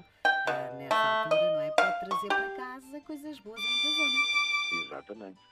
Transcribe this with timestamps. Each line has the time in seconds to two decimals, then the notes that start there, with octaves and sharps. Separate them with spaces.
0.25 G5
0.47 B2
0.91 A3
1.31 D#5
1.78 F5
2.11 C#6
2.30 G4
3.60 D6